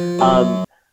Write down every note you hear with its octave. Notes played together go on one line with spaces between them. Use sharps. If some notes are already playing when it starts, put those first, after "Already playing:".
Already playing: F3
F#2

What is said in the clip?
Um,